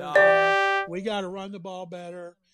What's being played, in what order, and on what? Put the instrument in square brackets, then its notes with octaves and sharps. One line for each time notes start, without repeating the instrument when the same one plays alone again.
[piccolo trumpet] G4 [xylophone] D5